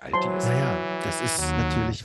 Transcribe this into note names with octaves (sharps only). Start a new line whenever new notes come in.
E3 F#3 C5 A5 C6
D#2 F#3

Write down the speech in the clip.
alt die ist? Naja, das ist natürlich,